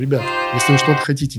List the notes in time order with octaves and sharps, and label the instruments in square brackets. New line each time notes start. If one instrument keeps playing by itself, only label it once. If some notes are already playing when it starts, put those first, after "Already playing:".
[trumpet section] D#4 G4 C5 [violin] F4
[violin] F#4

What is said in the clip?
ребята, если вы что-то хотите,